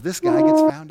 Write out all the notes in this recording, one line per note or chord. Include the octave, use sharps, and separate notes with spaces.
F4
D#4